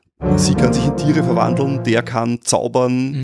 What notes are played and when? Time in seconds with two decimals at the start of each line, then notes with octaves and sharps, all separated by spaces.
0.20 C#2 F#2 D3 F3 F#3
0.52 C2 D3 D#3 F3 G3 A#3
0.94 A#2 E3 F3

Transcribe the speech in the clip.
sie kann sich in Tiere verwandeln, der kann zaubern, mhm.